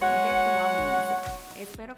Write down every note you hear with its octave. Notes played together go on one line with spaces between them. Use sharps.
G#3 F#4 C#5 F#5